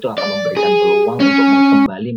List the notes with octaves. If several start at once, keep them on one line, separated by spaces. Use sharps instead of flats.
D5
G#4
C#4